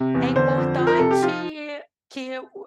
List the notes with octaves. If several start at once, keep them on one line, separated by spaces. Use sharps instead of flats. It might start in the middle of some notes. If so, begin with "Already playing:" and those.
Already playing: C3
E2
D3 C5
F2
F3
A#4
C3 A4
G4
F3 F4